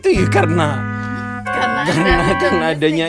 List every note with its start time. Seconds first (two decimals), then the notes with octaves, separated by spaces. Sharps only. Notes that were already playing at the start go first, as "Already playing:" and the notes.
0.15 G#2 G#3 B3
1.45 C5 C#5 F#5
1.97 C#5 G5 B5
2.27 F2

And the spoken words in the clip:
itu ya karena karena karena ada karena adanya